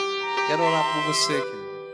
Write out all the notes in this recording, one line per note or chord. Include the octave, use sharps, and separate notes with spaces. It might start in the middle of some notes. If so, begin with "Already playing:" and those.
A#5
E5 C6